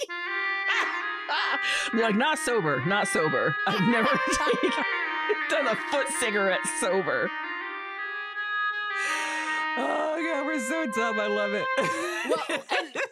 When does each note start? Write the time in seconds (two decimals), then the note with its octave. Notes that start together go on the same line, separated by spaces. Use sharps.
0.09 F4
0.27 G4
0.65 G4
0.73 F4
0.83 D#4
0.92 F4
1.01 G#4
1.37 G4
1.75 G#4
1.93 F4
2.30 D#4
2.48 D4
2.67 F4
2.85 G4
3.21 G#4
3.58 G#4
3.76 A#4
3.95 D5
4.13 C5
4.31 D5
4.50 C5
4.68 A#4
4.80 G4
4.92 F4
5.05 D#4
5.33 D#4
5.41 D4
5.55 G4
5.66 F4
5.78 D#4
5.96 D#4
6.15 F4
6.51 D#4
6.89 D4
7.25 D#4
7.43 F4
7.62 G4
7.98 G#4
8.35 G#4
8.72 G#4
8.90 G4
9.08 D#4
9.46 D#4
10.19 C5
10.92 C5
11.11 C5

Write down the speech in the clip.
They're like, not sober, not sober. I've never taken, done a foot cigarette sober. Oh god, we're so dumb. I love it. Well, and